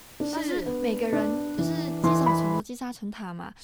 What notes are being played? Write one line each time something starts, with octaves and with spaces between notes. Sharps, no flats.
D4
B3
D4
E3
E3 C6
B5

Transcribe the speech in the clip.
但是每个人就是积少成多，积沙成塔嘛。